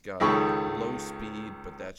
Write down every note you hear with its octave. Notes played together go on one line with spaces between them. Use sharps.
C#2 D#3 G#4 A4 B5 C#6